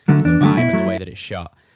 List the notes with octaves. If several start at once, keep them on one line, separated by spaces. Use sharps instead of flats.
D3 F#3 A3
E2 D4
D3 F#3 A3
B2 E4
F#3 A3